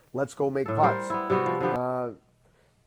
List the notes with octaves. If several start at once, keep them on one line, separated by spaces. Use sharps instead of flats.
A2 A4
G3 A#4 C5
B3 E4
C3 G3 B3 F#4
F3
D3 F3 B3 G4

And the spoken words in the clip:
Let's go make putts. Uh,